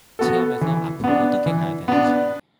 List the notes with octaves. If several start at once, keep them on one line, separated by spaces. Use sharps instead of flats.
B3 F#4 A4
E3
B3 D4
E3
B3 D4